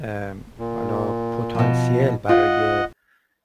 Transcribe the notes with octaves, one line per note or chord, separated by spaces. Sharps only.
A#2
B2 F3
F4 D#5 F#5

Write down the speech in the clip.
حالا پتانسیل برای